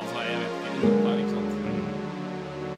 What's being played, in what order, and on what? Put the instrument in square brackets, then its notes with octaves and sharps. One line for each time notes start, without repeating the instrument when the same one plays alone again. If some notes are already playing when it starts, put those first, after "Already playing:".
Already playing: [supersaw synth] F3 G#3 C#4 F4 A#4
[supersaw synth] D#2 D3 F#3 [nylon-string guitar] G#3 A#3